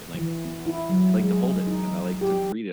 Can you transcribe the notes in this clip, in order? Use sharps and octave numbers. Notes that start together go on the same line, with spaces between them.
E3
B3
E4
F#3
G#3
D#4
G4